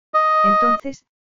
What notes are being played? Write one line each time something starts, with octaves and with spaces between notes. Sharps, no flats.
D#5